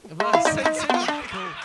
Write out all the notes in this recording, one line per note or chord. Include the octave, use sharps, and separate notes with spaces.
G#3
E4 F5
D#4 D5
D#4
B3 F4
D4